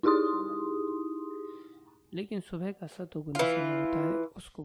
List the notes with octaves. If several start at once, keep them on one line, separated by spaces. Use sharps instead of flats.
D#4 E4 G4 G#4 C6 D#6
E3 F4